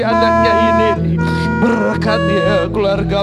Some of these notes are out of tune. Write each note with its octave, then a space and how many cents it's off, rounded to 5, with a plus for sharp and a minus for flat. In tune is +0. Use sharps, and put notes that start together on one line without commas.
E4 +35
A#4 +35
C#5 +20